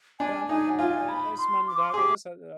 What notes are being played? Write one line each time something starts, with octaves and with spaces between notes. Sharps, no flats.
D4 G#5
D#4 G#5
F4 G#5
G#5
B5
C6
D6
C6
D6
G#4
G4